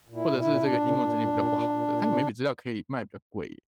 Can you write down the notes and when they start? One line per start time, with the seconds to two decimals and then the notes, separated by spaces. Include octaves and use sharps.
0.09 A#2
0.15 E4
0.27 A#2
0.39 E4
0.44 A#2
0.62 A#2 D4
0.80 A#2
0.98 A#2
1.16 A#2
1.33 A#2
1.51 A#2
1.69 A#2
1.87 A#2
2.05 A#2